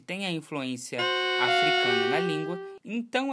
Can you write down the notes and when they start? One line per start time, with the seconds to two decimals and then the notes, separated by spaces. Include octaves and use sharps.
0.99 F#4 C5
1.47 F5
1.86 G4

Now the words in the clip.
tem a influência africana na língua. Então,